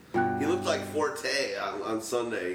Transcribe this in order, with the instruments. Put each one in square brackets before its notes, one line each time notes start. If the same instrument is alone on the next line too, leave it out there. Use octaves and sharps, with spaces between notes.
[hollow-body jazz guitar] G2 B2 [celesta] F4 G5 F#6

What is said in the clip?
He looked like Forte on, on Sunday.